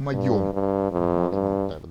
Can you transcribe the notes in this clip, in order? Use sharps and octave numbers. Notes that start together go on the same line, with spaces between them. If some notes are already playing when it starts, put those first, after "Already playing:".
G2
G2
F2
G2